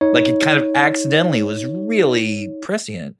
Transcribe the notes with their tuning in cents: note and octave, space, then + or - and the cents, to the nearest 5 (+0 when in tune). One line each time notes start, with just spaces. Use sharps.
D#4 +30 C#5 +0